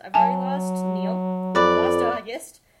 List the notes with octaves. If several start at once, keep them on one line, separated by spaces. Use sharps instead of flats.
F#3 G#5 A5
F2 B4 D5